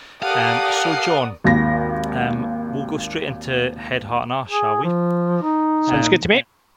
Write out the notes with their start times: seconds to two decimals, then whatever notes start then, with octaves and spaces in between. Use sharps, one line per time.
0.23 G4 A4 A#4 D5 F5 F#5 D#6
1.44 G#1 D#2 A#6
4.50 G#4
4.84 F3
5.42 D#4